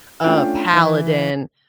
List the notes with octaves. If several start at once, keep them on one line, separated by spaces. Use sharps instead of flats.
A3 C#4 D4 F4 G5
E3 E4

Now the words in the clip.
uh paladin